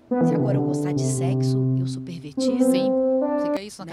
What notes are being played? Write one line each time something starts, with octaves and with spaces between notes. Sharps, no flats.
B3
E3
D3
C3
D3
C3
C3
C4
B3
C4
D4